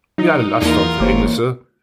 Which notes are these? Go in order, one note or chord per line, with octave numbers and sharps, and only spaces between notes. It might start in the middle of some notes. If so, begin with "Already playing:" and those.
F#3 D#4 D#5
E2 E3 A#3 F4 G#4 A#4
F#1 E3 A#3 G4 C5 C#5